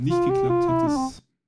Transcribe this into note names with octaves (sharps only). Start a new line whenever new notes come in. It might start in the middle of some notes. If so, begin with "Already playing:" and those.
F4
G4
F4
E4
D4
C4